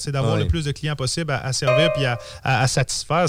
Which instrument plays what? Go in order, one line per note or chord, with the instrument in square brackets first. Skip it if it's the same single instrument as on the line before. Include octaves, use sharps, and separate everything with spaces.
[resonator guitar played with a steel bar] C5 D5 D#5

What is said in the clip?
c'est d'avoir Ouais. le plus de clients possible à, à servir puis à, à- à satisfaire.